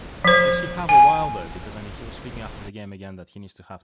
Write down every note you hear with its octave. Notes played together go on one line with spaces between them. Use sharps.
F3 C5
G#5